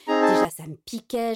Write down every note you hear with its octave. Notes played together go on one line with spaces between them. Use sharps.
C4 D#4 G#4 A#5
A5